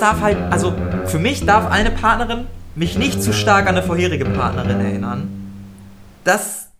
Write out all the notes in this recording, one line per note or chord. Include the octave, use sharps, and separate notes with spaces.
E2
F2
G2
F#2
F2
F#2
E2
F2
F2
F#2
G2
G#2
G2
F2
F#2
F#2
G2
F#2
F2
F#2
G2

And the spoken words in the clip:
darf halt, also für mich darf eine Partnerin mich nicht zu stark an eine vorherige Partnerin erinnern. Das